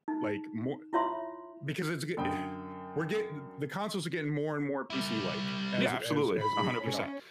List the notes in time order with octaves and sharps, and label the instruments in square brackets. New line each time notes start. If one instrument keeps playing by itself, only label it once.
[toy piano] D#4
E4 F4 C#5 E5 C6
[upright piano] F#2 D3 G5 D#6
[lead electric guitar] G3 E4
[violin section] B5
C#4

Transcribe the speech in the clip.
like more because it's we're getting the consoles are getting more and more PC like. yeah, absolutely, we- hundred know, percent.